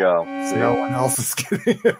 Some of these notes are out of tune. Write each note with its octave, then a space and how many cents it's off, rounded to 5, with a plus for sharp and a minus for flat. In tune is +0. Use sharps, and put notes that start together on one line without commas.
C#4 +0 G5 -15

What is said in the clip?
go. See? No one else is getting it.